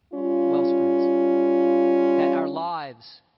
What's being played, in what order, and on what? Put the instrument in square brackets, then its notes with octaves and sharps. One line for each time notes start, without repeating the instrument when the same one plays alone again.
[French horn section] G3 C#4 F4